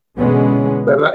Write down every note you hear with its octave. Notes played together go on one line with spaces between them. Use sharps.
B2 D3 E3 G#3 B3 C#4